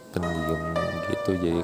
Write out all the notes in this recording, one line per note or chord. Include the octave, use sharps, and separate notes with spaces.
D#5
D5